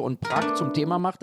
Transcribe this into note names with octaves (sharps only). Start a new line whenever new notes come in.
A#4
B3
A3
D4